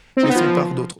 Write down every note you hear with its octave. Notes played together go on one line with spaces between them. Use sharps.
C4
D#4
B3
F3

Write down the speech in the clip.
laissés par d'autres.